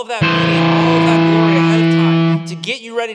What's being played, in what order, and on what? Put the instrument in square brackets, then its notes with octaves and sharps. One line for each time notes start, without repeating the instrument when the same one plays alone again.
[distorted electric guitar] E3 C5